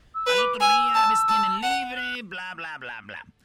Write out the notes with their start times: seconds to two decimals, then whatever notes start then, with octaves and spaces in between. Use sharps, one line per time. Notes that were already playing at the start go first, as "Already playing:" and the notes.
0.15 E6
0.26 B4
0.38 D6
0.61 G#5 E6
0.94 A5
1.28 A5
1.63 F#5
1.96 F#6